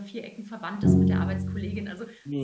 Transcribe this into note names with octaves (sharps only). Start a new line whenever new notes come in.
C#2 F#2